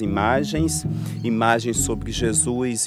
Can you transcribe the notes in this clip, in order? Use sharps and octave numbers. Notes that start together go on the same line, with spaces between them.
F2 E3
G#3
E2 D#3
A2 D#3 F3
F1 F#2 C#3
E2 D#3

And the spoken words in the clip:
imagens imagens sobre Jesus